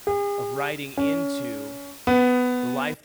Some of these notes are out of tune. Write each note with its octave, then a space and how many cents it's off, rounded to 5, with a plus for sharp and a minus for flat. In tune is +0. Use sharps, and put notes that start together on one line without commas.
G#4 -45
C#4 +25
B3 +10